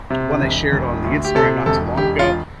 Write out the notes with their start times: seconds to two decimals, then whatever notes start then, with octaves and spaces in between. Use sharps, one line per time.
0.10 C3
0.42 E1
0.72 E1
1.04 D2
1.25 G4
1.35 C3 A4
1.66 E1 A4
1.97 E1 G4
2.19 F4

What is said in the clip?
one I shared on the Instagram not too long ago.